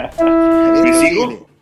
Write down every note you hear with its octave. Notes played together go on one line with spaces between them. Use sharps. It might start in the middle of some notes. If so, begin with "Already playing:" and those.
E4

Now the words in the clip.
A ver, ¿Me sigo?